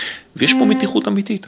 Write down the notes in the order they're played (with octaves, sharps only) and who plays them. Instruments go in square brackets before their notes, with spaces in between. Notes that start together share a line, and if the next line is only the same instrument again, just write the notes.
[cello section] C4